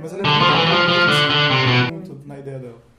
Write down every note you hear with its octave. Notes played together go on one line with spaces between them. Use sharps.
D3
F3
D3
E3
E3
F3
F3
D3
D3
C3
B2